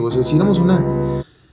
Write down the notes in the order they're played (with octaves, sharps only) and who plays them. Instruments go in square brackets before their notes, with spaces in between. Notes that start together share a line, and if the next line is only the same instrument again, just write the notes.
[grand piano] C#2
B3
C#3
G3
C#2
B3